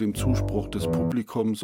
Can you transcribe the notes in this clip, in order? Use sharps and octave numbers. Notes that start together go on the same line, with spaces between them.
G1
E2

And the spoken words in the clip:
dem Zuspruch des Publikums.